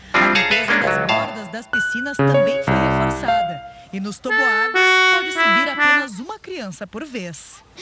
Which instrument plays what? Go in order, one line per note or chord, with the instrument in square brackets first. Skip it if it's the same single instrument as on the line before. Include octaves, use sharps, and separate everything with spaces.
[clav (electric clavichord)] F3 G3 C4 D4 E4 F4
G#4 C#5 F5 A5 A#5
A4 B4 E5 F5
G#3 A#3 C#4 D4
C#2 F#3
A2 F5 A5
[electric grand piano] F#6
C#3
C#5
C2
F5
[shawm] A4
F#4
E4
D4